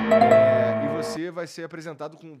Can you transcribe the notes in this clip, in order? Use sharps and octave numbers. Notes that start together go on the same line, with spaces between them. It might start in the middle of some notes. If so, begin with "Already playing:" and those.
Already playing: A1 A2 A#3
E5
F5
E5